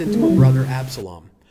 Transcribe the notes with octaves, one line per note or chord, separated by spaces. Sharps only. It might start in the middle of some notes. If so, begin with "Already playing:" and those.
G#3
A#3
E4
F#3
C3